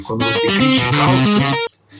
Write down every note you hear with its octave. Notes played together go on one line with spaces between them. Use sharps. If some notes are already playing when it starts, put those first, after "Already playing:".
C#4
A#4
G3
C4
B2
D3
C3
G#3
C#3
A#4